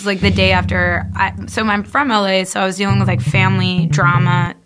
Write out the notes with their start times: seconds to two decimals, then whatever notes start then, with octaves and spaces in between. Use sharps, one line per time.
0.22 E2 G2
2.89 G2 B2
3.26 D3
3.33 A2 C#3
3.78 E3
3.90 D3
4.02 C#3
4.14 B2 D3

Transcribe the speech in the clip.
is like the day after. I, so I'm from LA, so I was dealing with like family drama,